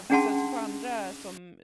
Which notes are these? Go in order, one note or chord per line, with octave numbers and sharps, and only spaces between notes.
C#4 D4 G#4 F#5 A5 C6